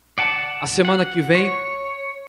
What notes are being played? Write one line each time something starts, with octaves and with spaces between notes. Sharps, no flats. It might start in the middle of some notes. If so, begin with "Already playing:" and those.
D5 F#5 A5
F#5
C#5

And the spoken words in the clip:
A semana que vem,